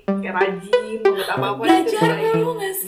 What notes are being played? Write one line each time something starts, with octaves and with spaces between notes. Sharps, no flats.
G3
G4
B4
G4
C3
E4
E3
E3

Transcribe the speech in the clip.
kayak rajin banget apa-apa belajar dikerjain. mulu gak sih?